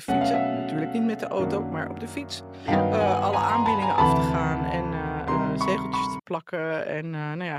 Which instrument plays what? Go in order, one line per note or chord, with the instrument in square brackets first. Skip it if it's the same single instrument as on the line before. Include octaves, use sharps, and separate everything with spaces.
[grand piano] B2 F#3 A3 C#4 F#5
F5
E5 F#5
F#2 D#3 F#3 A#3 D4
G2 D#3 F#3 B3 D#4 F5 G5
F#5 G#5
G#5 A#5
A#5 C6
A5 B5
G#5 A#5
D2 C3 E3 A5 B5
C3 D#3 G3 A#5 C6
B5 C#6
B5 C#6